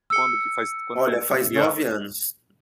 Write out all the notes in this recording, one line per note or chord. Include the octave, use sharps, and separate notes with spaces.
E6 C#7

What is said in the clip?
Quando que faz. Quando Olha, faz nove anos.